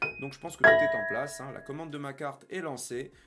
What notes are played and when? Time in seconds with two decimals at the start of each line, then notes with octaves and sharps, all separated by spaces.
0.02 D#7
0.64 E5 B5 G#6 A#6